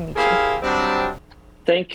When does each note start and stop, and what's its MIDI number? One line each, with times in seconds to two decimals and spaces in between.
0.16 0.57 64
0.16 0.57 67
0.16 0.57 68
0.16 0.57 70
0.16 0.57 72
0.16 0.57 77
0.63 1.09 48
0.63 1.09 54
0.63 1.09 55
0.63 1.09 60
0.63 1.09 62